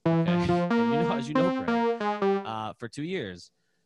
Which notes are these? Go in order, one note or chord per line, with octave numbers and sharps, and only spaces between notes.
E3
F3
F3
A#3
C4
A#3
G#3
G3